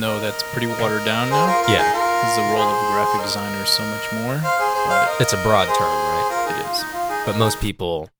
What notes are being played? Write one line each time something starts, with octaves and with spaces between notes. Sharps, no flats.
A#4 D#5
A#4 D#5
G#4 C5
F4 A#4
F4 A#4
D#4 G#4
F4 A#4
G#4 C5
A#4 D#5
C5 F5
G#4 C5
G#4 C5
C5 F5
A#4 D#5
D#5
G#4 C5
F4 A#4
D#4 G#4
F4
D#4
F4
D#4 G#4
A#4 D#5
D#4 G#4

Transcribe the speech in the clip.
though that's pretty watered down now Yeah, because the role of a graphic designer is so much more, but it's a broad term, right? it is. But most people